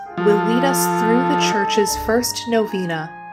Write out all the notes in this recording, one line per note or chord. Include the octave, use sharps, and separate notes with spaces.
F3 A4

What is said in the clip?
will lead us through the Church's first novena,